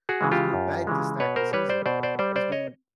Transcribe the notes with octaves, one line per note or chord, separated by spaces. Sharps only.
F#4 G#4
C#3 E3 G#3
F4 G4
F#2
C#3 E3 G#3
B2 B4 C#5
A#4 C5
G3 B4 C#5
C5 D5
B2 C5 D5
C5 D5
G3 C5 D5
C5 D5
C#5 D#5